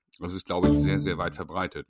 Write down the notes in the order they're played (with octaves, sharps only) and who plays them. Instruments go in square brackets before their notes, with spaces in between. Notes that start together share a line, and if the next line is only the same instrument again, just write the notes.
[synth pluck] D2 D3 A3 D4